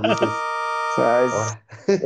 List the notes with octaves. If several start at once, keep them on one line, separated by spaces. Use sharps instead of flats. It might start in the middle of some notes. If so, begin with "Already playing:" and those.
A#4 D#5 D6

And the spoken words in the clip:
dices, O sea, es, ahora.